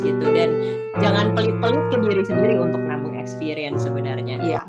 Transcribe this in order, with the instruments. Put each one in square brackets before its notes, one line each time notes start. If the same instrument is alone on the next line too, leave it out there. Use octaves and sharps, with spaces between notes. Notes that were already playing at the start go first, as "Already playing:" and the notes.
Already playing: [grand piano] B2 G3
A4
A2 F3
A#4
B2 G3 D#5
A#2 F#3
F5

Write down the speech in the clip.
gitu dan jangan pelit-pelit ke diri sendiri untuk nabung experience sebenarnya. Yeah.